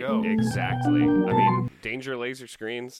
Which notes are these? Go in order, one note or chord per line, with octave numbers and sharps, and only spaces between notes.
A3
A3
B2 G#5
G5
B2
F#5
B2 G5
D4 F#5
A#3
G5
F#3
B2 A5
F#3 C6